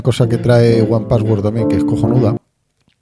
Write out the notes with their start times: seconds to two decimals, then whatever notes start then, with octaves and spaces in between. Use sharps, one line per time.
0.23 A2 F3 A#3
0.68 A2 G3 C4
1.12 A2 G3 C4
1.58 D3 A3 D4 A4 C5
2.03 A#2 A3 D4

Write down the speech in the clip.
cosa que trae One Password también, que es cojonuda,